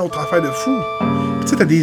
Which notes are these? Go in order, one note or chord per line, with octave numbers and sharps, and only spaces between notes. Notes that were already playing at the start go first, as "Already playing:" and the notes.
A3 D6
G2 C#3 A#3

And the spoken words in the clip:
autre affaire de fou. Tu sais, t'as des